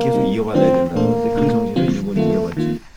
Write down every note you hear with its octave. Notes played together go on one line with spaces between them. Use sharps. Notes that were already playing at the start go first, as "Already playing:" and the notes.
Already playing: A#3
G3 C4 D#4
D#3 A3 C4 D4 F4 C5
A#2 A3 A#3 D4 A4 C5
A#2 A3 D4
D3 F3 C4 F4
D#3 A3 A#3 F4
D#3 A#3 F4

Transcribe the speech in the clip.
계속 이어받아야 된다는 건데 그 정신을 일본이 이어받지